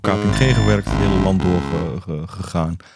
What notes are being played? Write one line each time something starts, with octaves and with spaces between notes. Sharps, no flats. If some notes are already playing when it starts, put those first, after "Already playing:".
G#2
G#1 A6
G#1 C#2
C#2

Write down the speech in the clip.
KPMG gewerkt, het hele land doorgegaan.